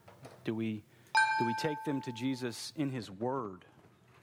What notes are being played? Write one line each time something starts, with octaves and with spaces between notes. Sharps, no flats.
A5 G6